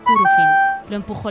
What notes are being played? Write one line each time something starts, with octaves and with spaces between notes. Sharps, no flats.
B5
C#6
G5